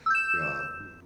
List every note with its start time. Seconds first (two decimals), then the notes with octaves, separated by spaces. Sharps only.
0.06 E6
0.10 G6
0.15 E7